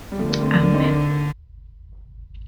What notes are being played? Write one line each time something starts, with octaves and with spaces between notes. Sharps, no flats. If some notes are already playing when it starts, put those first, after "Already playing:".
G3
D3 F3 A3
G3 A#3
A3 C4
A#3 D4
A#3 D4
C4 D#4
A#3 D4